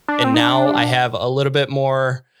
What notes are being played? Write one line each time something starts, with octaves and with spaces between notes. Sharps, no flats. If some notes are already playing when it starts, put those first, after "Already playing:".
D4
C4
D#4
D4